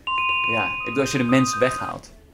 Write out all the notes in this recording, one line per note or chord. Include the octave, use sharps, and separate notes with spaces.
C6 F7
D#7
C6 F7
D#7
C6
D#6
G6
D#6
G6